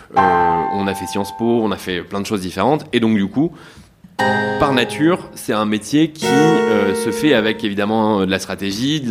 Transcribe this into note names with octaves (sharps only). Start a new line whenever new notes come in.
G5 A5 C6 G6
G#2 C3 G#4 G5 A#5
A3 F#4 A#4 E5 F#5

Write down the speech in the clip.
euh, on a fait Sciences Po, on a fait plein de choses différentes, et donc du coup, par nature, c'est un métier qui euh, se fait avec évidemment de la stratégie, de